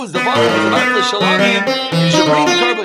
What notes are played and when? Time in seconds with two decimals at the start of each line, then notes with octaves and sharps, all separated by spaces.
0.15 B3
0.35 A2
0.49 G#2
0.76 B3
1.21 F#3
1.39 G3
1.67 C4
1.92 E3
2.13 D#4
2.26 D3
2.46 F4